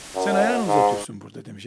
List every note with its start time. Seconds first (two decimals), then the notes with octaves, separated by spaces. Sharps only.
0.15 F#2
0.67 G#2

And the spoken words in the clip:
Sen ayağını uzatıyorsun burada demiş.